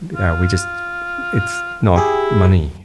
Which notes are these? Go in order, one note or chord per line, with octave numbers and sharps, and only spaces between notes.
F4
E4 G4 G#4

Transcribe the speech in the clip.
yeah, we just it's not money.